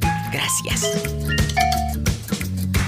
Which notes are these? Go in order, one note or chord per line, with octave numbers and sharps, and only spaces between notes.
G#5 G#6
C6
G#4 E5 G7
F6 A6 A#6 F7
F5 F#5 A6 D7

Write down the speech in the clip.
Gracias.